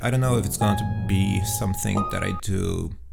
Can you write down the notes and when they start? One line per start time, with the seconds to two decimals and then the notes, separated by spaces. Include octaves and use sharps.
0.22 C2 F2
0.61 A1 F#2 G#5
1.95 A#5 D#6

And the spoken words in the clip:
I don't know if it's going to be something that I do